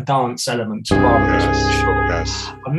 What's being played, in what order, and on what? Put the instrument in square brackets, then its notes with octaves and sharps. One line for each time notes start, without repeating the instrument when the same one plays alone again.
[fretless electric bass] C2 G2 [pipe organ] G#4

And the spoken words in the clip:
dance element to barbarism yes. for sure. Yes. And